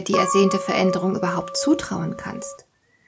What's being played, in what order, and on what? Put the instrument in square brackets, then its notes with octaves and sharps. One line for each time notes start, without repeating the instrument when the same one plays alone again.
[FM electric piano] C#5 D6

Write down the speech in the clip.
die ersehnte Veränderung überhaupt zutrauen kannst.